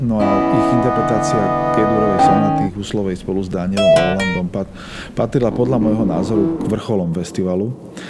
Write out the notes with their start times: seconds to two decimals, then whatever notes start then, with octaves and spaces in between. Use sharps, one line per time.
0.20 E3 B3 C#4 E4 D#5
0.96 D3
2.19 D#3 C#4 G5
3.77 E5
3.96 D3
4.20 A#4
5.49 G#1
5.62 C2
5.81 D#2
5.98 A#1
6.14 B1
6.33 E3
6.58 F1